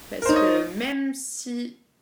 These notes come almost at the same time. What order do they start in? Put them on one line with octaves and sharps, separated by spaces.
A#4 C5 D#4 C#5 D#5